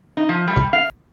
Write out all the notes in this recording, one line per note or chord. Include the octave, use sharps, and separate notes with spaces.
D#4
F3
G3
F5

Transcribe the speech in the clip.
นะครับ